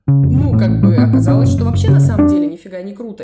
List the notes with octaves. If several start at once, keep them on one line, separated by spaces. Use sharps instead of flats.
C#3
F1
A1
A2
A1
A2 G3
A2 B3
A1 C4
B2 C#4
F#1
F#1
F#1
C#3
F#1
F2 D4